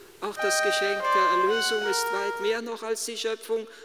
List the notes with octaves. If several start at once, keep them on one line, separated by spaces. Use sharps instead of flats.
D#5 G5
C5 D5
F#5
A#4